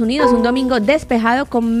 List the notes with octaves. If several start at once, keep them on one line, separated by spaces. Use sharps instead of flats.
B3 F#4 B4 B5